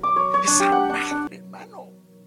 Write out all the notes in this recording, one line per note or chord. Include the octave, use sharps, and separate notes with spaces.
D6
C#5
C#5
D4
G4
F#5
D4
D4